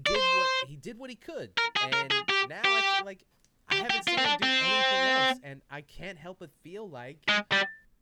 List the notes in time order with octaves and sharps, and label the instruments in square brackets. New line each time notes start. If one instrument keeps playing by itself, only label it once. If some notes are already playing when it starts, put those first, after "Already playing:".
[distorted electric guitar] D5
C5
A#4
G#4
A#4
G#4
G4
G4
G4
G4
F4
C4
D4
C4
G#3
G3